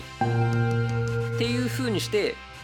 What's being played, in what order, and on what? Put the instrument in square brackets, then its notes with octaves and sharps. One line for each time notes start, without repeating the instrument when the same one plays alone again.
[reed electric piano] A#2 [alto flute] A#4 [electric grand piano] G5